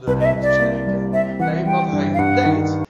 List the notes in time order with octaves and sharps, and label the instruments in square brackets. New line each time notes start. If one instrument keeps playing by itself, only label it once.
[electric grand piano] C2 [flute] B4
[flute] D#5
E5
[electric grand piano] C2
[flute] D5
[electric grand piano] A#3
G3
[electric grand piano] C4 [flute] E5
[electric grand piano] E3 [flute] F#5
[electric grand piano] G3 [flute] G5
[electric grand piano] G2
[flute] F5
[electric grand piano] G2 [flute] F#5
[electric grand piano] D#3